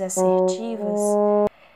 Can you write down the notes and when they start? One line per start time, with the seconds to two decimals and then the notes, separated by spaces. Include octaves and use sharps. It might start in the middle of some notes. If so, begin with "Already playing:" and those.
0.17 F#3
0.79 G#3